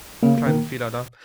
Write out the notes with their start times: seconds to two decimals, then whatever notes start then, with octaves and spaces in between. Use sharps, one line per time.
0.23 C#3 A#3
0.38 A#3
0.46 D#3